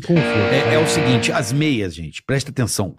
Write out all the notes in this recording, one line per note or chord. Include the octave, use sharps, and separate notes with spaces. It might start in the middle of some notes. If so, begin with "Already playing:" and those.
A#3 D4